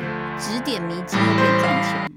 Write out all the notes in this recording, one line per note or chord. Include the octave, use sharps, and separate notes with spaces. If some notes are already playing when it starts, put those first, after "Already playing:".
Already playing: D2 D3 F3 A3 C5
A1 A2 G3
C5
F5